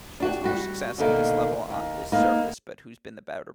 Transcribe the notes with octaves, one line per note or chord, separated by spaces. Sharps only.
D4 F#4 G4
G3 F#4
B2 D3 D#3 A#3
D#2
A#3 B3 D#4